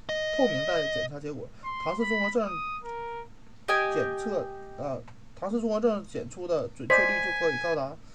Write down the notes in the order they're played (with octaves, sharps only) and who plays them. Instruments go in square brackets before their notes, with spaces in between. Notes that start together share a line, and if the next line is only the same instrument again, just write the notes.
[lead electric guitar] D#5
[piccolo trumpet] C6
B5
D#6
A#4
[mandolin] G4 D#5 G5 G#5
[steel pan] C5 D5 D#5 [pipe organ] G#5 [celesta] B6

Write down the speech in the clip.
透明带检查结果，唐氏综合症检测呃唐氏综合症检出的准确率就可以高达。